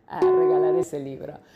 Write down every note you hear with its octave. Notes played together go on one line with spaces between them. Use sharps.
F#4